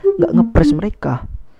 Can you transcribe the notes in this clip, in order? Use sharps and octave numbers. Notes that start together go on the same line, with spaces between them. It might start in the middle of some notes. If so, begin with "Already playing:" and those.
G4
F4
A#3
D4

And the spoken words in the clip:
nggak ngepres mereka.